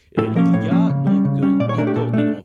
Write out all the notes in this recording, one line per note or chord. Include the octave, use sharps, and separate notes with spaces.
A2 A4
F3 A#3 C#4 A#4
A2 C#5
F3 A#3 C#4
C#3
G3 C#4
C#3
G3 C#4
A#2 D5
C#5
A3 D4 A#4
G4
A#2 A4
A3 D4